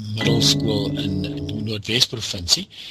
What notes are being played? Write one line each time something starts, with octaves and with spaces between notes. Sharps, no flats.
G1 C#2 D3 C#4 D4 B6